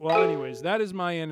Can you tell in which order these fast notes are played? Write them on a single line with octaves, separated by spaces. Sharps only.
E5 G#5 A4 G4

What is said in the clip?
Well, anyways, that is my end.